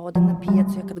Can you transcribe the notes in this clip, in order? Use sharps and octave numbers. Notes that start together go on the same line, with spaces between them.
F3
G3